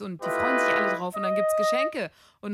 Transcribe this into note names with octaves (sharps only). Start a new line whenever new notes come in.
A3 E4 F4 G4 B4 D#5
D#5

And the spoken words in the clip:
Und die freuen sich alle drauf und dann gibt's Geschenke und